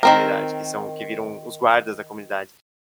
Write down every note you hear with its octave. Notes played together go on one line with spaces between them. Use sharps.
D#3 C4 A#4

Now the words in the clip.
comunidade, que são que viram os guardas da comunidade.